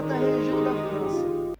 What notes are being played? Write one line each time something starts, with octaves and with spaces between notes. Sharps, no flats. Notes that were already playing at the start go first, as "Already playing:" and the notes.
Already playing: D#3 G#3 D#4 A#4 D5
A#4
G#4 C5
G4 A#4
G4
G4
F4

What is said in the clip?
até a região da França.